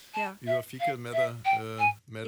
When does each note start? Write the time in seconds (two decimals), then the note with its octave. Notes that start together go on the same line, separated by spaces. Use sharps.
0.14 A5
0.47 E5
0.80 F5
1.13 E5
1.45 G5
1.78 G#5